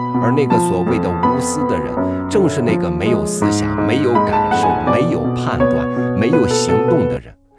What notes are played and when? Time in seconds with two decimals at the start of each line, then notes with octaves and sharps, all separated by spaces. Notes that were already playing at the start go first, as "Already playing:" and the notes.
Already playing: B2 B5
0.14 B2
0.50 F3 A5
0.87 F2
1.23 B3 B5
1.61 B3
1.97 F#2
2.33 D3
2.69 F3
3.06 G#3
3.42 G#2
3.78 G#2
4.15 G#3 B5
4.33 A5
4.51 F2 F#5
4.63 G#5
4.69 F#5
4.87 B2 D5
5.24 B2
5.60 B3 C#5
5.96 B2
6.32 B2 B4
6.51 A4
6.69 B2 A4
6.88 B4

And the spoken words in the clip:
而那个所谓的无私的人，正是那个没有思想、没有感受、没有判断、没有行动的人。